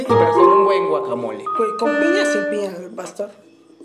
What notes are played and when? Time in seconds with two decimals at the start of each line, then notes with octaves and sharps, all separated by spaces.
0.09 G#4 A#4 D6
0.35 F4 G4 C6
1.46 D#6
1.86 D4